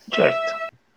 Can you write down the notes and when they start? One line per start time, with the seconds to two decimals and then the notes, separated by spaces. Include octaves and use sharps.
0.12 E5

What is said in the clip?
certo.